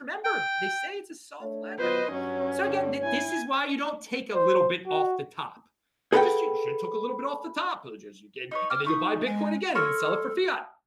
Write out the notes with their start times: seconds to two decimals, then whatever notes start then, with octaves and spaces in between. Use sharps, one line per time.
0.24 G5
1.42 A3 D4 C#5
1.79 F#3 B3 F4 B4 C5 D#5
2.11 G2 F#3 C#4 C#5
2.66 D3
3.03 E4 G#5
4.35 C5
4.87 F#4
6.12 G#4 A4 B4 D5 F#5 G5
8.51 D#4 B4 C#5
8.70 G5 D6 F6
8.85 D#4 E5 C#6 D#6
9.26 G#3 G#5
9.75 A4 A#4 C#5 C6